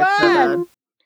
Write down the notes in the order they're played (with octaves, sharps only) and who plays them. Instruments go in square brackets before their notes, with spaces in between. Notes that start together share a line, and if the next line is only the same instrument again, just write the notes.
[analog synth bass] F4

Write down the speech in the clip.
It's so bad.